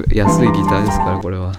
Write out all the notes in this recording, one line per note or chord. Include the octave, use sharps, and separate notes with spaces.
G2 E3 G3 A5 C6
A#5 D6
A5 C6
G5 A#5
A5